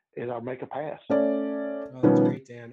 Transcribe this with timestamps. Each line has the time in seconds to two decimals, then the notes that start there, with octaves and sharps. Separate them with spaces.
1.10 A3 C#4 D5
2.03 B2 D#3 F3 G3 B3 C#4